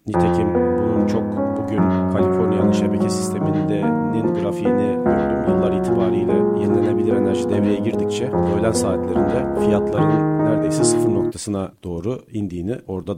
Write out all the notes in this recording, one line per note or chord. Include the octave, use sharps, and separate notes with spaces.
F2
B3
G#2
C#4
F#2
F#3
G#2
F#3
D#3
A#3
F3
B3
C#2
F#3
A#2
G#3
A#2
B3
G#2
G#3
F2
B3
C#2
G#3
D#3
D#4
A#2